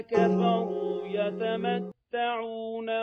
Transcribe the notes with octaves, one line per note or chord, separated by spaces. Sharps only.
F#3 F4 G4 G#4 C5